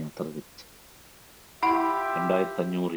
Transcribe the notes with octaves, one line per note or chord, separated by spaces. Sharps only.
E4 F4 G4 E5 F#5 B5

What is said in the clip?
യാത്ര തിരിച്ചു. രണ്ടായിരത്തി അഞ്ഞൂറ്